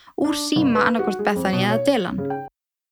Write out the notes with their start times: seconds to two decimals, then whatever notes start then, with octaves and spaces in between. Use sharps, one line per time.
0.24 D4
0.56 G1
0.75 B4
0.99 F#4
1.19 G#3
1.36 F2
1.53 B2
1.70 C#5
2.18 C#3
2.30 G5